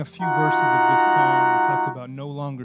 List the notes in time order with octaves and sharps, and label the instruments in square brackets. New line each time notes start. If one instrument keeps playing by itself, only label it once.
[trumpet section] D#4 F4 F#4 F#5 A#5